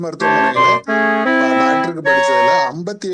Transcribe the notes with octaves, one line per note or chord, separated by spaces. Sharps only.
E3 A3 G4 C5 C#5 A5
F#2 B2 D5 C6
A3 C#4 G#4
C4 E4
C#5 A#5